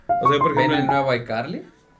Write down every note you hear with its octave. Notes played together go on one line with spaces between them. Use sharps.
F5
C#6
C6
A#5
G5
G#5